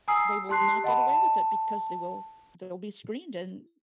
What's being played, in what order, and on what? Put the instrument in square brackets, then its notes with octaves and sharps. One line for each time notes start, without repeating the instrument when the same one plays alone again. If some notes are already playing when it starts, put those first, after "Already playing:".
[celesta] G#5 A#5 D#6 E6 C7
G4 A5 C6 F#6 C7
D#5 F#5 A5 B5
A5